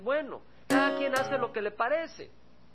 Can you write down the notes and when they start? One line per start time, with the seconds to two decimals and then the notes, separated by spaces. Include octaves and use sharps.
0.70 F#3 C#4 D#4
1.16 A2 C#3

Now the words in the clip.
bueno. Cada quien hace lo que le parece.